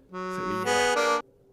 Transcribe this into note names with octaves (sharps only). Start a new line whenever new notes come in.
F#3
B3 G#4
A#3 D4